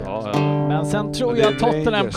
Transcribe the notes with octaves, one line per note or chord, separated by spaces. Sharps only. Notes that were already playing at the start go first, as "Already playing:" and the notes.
Already playing: C3
D3 G3
D5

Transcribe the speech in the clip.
ja, ja, ja. Men sen tror Men det jag att Tottenham Rangers.